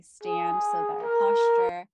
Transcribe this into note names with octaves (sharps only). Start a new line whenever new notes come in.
G#4
A#4